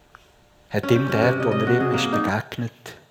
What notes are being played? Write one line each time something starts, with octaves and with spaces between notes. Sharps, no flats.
C#4
G4
C#4
C3
D#5
D#5
F#4
G#4
A#3
D#4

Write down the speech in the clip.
hat ihm dort, wo er ihm ist begegnet,